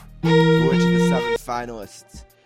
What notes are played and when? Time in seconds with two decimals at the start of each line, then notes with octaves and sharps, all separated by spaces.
0.24 E3 A#4
0.71 F3 A#4